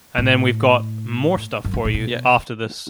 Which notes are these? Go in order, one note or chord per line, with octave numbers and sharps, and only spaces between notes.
A2
F#2
G#2
A2
B2